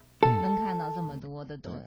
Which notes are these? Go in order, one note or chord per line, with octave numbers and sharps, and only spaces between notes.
A4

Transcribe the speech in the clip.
能看到这么多的对。